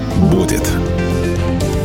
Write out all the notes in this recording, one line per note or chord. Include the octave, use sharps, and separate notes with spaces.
G3
A#2
D#4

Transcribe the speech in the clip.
будет?